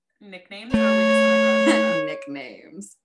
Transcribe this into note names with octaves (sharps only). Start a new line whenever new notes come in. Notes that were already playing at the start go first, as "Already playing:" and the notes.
A3 C#5